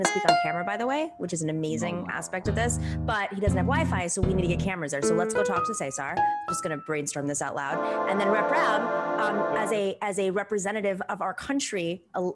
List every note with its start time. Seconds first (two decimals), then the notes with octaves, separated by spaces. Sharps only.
0.05 G#4
0.28 F5
2.45 D#2 G#2
3.47 F2 B2 F3 C4
4.22 E1 D#2 B2 E3
5.03 A3
5.35 B4
5.56 D#6
6.17 G#5
6.48 E6
7.70 E3 F3 A3 C4 D4 F4